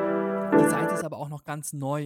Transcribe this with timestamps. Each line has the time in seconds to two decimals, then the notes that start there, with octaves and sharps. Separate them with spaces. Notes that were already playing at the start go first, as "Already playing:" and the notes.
Already playing: E3 G3 E4
0.52 E3 A3 D4